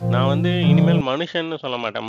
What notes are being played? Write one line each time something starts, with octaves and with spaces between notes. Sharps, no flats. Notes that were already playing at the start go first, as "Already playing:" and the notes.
Already playing: A#2 F3 C4
D3 F3 G#3